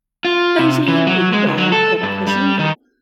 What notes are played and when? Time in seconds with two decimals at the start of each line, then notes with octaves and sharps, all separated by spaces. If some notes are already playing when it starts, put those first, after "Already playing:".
0.25 F4
0.59 C3
0.88 E3
1.07 F#3
1.33 G#3
1.46 C#2
1.58 F#3
1.72 A4
2.03 G2
2.27 G3
2.59 D#3